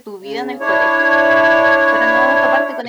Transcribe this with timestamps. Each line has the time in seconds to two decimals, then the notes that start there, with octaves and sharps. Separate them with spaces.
0.22 C#3
0.60 D4 E4 C#5